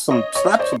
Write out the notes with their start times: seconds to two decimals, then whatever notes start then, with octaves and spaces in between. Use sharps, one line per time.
0.11 C#5 D#5
0.35 C#5 D#5
0.59 C5 D5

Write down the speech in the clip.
some slap some